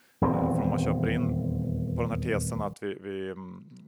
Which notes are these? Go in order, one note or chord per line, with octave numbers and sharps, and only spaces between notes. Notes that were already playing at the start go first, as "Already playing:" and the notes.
D#1 E2 C4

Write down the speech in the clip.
Eh, för om man köper in på den här tesen att vi, vi mm,